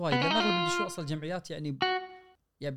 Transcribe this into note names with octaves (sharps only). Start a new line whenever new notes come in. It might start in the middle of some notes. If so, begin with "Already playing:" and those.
B3
C#4
D#4
F4
F#4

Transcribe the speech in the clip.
وايد لأن أغلب اللي يدشون أصلا الجمعيات يعني يعني